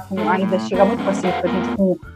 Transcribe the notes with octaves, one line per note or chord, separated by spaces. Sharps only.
G#3 A4
A2
B3 A#4
F2 G#2 B3 C#4
F#4 A4 B4 C5 F5 F#5
A2 A#3 B3 F4 A#4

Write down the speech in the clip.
com, ainda chega muito paciente para a gente com,